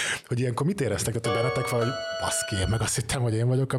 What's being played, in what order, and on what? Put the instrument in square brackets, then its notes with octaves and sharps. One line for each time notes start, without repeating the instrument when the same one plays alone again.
[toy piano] D4 A#4 D5 [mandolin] C#5 F#5 D6 [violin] C#6
[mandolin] E5 [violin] F#6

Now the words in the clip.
hogy ilyenkor mit éreztek, hogy bennetek vagy, baszki, meg azt hittem, hogy én vagyok a